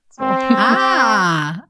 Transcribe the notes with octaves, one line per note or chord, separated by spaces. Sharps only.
C4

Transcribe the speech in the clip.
so. Ah,